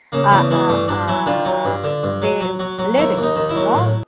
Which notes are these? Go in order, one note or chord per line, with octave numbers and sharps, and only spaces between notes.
C#3 A#3
E2 A3
E3 G#3
G2 A3
G2 D4
F#3 E4
D3 F4
F#3
G2
D3
G2
F#3
F#3
F#3
F#3
D#2 E4
D#2
D#4
D#3
E4
F#3
A2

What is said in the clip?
a, de leve, ¿no?